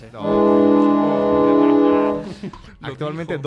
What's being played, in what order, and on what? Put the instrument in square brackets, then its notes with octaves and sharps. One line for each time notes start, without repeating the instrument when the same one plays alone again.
[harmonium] E3 G#3 D4